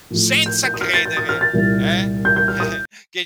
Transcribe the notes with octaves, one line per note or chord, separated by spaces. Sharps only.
A2 F3 A3
G6
G6
D#6
F6
A6
G6
D#6
F6
A6
C2 A#2 G3
G6
G6
F6
D#6